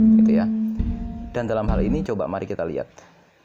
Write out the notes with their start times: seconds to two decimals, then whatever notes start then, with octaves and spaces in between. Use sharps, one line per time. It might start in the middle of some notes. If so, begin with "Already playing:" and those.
Already playing: A3
0.79 A#3
1.68 G3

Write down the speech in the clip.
gitu ya. Dan dalam hal ini coba mari kita lihat.